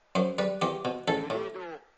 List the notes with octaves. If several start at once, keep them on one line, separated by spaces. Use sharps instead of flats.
F#2 C5
G3 B4
E2 G4
B2
A1 A4
A2